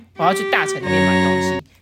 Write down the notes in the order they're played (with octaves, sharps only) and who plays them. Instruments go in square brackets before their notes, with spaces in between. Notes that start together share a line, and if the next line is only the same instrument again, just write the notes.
[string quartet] G4
F#2 F#3 F#4 C#5 A#5 A#6